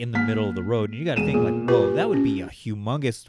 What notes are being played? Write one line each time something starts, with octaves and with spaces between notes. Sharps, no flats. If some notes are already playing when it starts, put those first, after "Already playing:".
A#3 F6 B6
E1 D#7 E7
A#2 G#4
F4 G4 B4
C#4